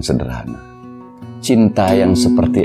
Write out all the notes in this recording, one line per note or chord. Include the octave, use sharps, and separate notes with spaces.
B2